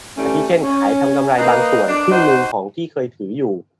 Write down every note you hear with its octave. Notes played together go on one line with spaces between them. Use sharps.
E3 G3 A3 C#4
C#4
A#3 D#4 B4 D#5
D4
D#4 F#4 C5